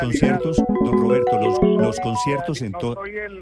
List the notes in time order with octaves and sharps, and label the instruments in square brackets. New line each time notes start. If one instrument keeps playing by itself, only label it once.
[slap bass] C#4
[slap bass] G#3 B3 [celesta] F#4
[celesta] B4
[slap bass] A3 C#4 [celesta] F#5
[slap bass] G#3 B3
[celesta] F#4
[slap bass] A3 C#4
[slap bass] G#3 B3 [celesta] F#4
[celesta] B4
F#5
F#4
[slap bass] F#3 A3 [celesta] G#4
[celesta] C#5
F#5
B5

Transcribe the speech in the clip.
conciertos, don Roberto, los, no los conciertos en todo.